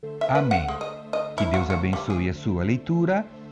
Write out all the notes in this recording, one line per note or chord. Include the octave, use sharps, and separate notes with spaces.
E5
B4
F#5
G#3
D#5
D#5
E4
F#4
F#4
G3
G#4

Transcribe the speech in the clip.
Amém. Que Deus abençoe a sua leitura.